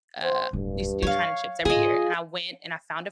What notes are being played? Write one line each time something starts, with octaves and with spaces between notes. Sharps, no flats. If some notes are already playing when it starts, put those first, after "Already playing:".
C5
D1 G2
F3 C#5 F5
E3 F4 G#4 D#5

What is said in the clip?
uh, used to do China chips every year, and I went and I found a